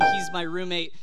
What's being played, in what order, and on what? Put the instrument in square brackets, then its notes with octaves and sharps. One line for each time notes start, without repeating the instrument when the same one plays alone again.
[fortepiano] G5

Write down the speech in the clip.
He's my roommate.